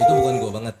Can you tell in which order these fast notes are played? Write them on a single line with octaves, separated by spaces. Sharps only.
F5 A#4 G4 F#5